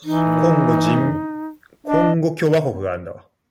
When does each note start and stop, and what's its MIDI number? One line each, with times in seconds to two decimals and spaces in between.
0.05 1.18 52
0.05 1.46 63
1.87 2.10 62
1.87 2.12 75